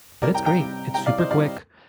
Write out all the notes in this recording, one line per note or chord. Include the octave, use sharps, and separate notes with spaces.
C3 G3 A#4 D5
G5 A#5
G5 A#5
C3 G3
C3 G3 G5 A#5
D5 F5
C5 D#5
C3 G3 D5 F5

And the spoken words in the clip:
but it's great. It's super quick.